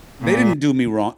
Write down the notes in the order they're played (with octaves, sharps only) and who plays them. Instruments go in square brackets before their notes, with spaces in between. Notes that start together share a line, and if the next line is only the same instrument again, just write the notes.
[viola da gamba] A#2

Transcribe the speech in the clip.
They didn't do me wrong.